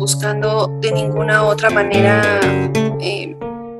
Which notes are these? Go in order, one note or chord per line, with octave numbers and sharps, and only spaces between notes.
F2
A2
G2
F#2
A3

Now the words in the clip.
buscando de ninguna otra manera eh,